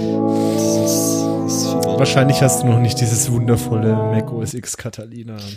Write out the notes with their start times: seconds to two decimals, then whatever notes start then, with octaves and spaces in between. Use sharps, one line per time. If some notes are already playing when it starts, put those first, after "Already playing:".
Already playing: A2 E3
0.08 C#4
0.50 D4
0.92 C#4
1.33 C4
1.74 B3
2.58 C3 D#3
3.41 B3
3.83 A3